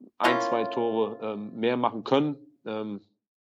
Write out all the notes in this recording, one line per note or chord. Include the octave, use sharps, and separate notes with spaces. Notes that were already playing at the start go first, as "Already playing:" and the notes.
A#3 C#4 E4 F4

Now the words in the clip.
ein, zwei Tore ähm, mehr machen können. Ähm,